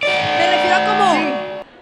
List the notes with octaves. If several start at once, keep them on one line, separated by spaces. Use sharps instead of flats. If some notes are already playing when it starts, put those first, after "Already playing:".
F#4 D5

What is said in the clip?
me refiero a como, Sí.